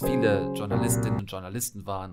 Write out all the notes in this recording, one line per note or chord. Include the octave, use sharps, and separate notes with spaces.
C#3 F#3 C#4 G#4 C5
C2 A#2 F#3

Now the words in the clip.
viele Journalistinnen und Journalisten waren.